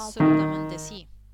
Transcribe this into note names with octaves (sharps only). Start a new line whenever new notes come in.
D#3